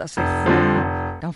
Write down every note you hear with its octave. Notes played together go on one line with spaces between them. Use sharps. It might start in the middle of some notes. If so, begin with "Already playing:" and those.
F1
F2 D3 F3
F1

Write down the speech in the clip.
as sy grom, dan